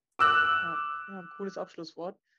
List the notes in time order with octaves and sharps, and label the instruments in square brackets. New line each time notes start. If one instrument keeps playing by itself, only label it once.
[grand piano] D6 E6 F#6